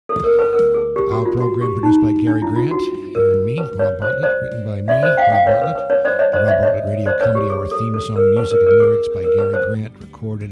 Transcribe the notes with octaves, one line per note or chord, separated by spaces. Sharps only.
A4
A#4
B4
A#4
G#4
G4
F#4
F4
F#4
G4
D#4
D4
E4
F4
F#4
A#4
B4
B4 C#5
C5
C5 D5
D5 E5
C5 D5
F5 G5
F5 G5
B4 C#5
B4
B4
B4 C#5
C5 D5
C#5 D#5
C5 D5
D5 E5
C#5 D#5
C5 D5
B4 C#5
G4
G#4
A4
A4
A#4
B4
A#4
A#4
G#4
A#4
B4
C5